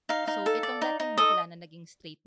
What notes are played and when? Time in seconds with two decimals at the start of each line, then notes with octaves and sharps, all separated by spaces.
0.09 D#4 F5
0.27 D#4
0.46 A4
0.63 D5
0.81 D#4
1.00 D#4
1.17 A4 D#5